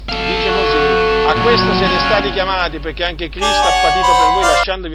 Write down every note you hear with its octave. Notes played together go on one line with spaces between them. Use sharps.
A4 F5
F#4 F#5
A#2 F#3
C#4 F4
D4 G4 G#5
C#5 F#5
C5 F#5 B5
C5 D5 F5